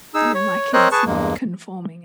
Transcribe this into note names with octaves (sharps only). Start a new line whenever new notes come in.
D#4 G#4 E6
C#5
C4 A#4 C5 C#5 D#5 F#6
G#4 B4 A5 C#6
E2 G2 G#3 A#3